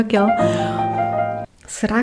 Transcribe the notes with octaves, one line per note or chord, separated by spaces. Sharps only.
G5
F5
A1 A2 F3 D#5
G5
G5
G5
F5
D#5
F5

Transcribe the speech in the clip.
aquele. Será